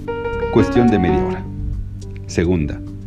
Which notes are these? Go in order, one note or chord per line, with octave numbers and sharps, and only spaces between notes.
A#4
A#4
A#4
C#4
F#4
F#4
F#3